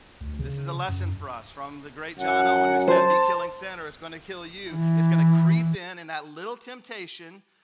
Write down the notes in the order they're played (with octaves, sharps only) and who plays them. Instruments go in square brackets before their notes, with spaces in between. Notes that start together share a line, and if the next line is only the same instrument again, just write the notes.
[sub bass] D2
C#3
F#2
[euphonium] F#2 [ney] F#5
[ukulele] C5 [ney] A5
[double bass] E3